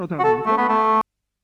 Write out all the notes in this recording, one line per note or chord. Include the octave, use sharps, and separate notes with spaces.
F#4
A4
A3
B3
A3